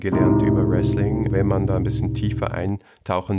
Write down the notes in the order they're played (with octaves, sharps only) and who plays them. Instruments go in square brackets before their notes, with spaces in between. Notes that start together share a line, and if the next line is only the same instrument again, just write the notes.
[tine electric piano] C#2 A2 C3 D#4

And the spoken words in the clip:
gelernt über Wrestling, wenn man da ein bisschen tiefer eintauchen